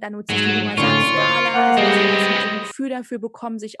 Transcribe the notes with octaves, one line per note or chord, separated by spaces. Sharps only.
G#2 F#3
A2 D3 C#4 F4 C#6
C5 D#5
A#3 F#5
G3 G#3 B3 C4 D#5